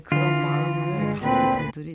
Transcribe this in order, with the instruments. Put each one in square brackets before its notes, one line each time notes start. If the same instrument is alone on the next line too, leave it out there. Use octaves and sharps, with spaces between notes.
[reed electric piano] D3 [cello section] E3 [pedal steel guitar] F4
[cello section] G2 G#3
[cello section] D2 A#2 B4 [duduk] C4